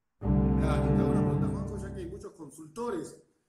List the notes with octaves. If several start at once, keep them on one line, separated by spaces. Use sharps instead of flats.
C2 G2 D3 G3 A3